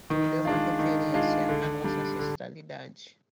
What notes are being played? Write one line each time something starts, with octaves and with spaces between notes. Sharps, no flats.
D#3
G#3 D4 F4
D#3
G#3 D4 F4
D3
G3 D4
D3